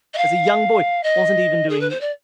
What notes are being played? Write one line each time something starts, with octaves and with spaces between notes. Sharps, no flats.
D#5
F5
D#5
G#4
B4
C5
D5